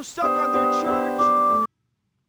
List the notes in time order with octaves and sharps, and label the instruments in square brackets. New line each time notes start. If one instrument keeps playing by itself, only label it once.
[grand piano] B3 D4 G4 C5 [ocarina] D#6
[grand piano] B3 D4 G4 C5
B3 D4 G4 C5
[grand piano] B3 D4 G4 C5 [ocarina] D6
[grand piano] A3